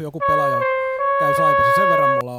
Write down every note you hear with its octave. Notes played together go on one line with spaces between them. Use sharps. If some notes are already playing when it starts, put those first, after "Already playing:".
C#5
C5
C#5
C#5